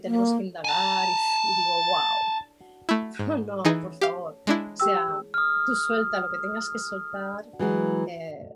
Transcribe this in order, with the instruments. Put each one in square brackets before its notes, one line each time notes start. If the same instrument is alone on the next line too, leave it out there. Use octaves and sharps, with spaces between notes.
[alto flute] A#3
[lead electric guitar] G#5 A5
[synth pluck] A3 E4
G#2
E3 D#4 G#4
G4 F5
G#3 D4 E4
[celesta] G4 G5 E6
[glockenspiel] D#6 F6
[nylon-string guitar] E3 F#3 G#3